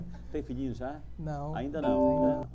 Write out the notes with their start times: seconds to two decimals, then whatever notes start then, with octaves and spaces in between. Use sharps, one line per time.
1.82 C4 G4 D5 A5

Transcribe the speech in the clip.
Tem filhinho já? Não. Ainda não? Ainda é? não.